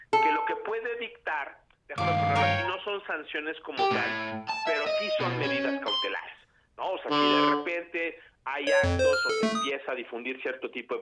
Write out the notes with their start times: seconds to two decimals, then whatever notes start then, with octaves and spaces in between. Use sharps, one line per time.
0.13 A4
1.98 G2 D#3 F5 D6
2.35 A#4 C#5 G5 G#5 A#5
3.79 G4
3.91 A2
4.49 A5
4.67 E5
4.86 D#5
5.20 B2
5.43 C#4
5.88 C6
7.11 D3
8.67 C#5
8.83 F2
8.99 C5
9.13 F6
9.29 A4
9.43 A3
9.55 D#6